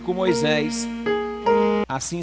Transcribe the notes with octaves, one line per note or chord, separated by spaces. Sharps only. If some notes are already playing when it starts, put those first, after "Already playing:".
Already playing: A#3
A#4
G#4
G#3 A#4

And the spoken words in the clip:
com Moisés, assim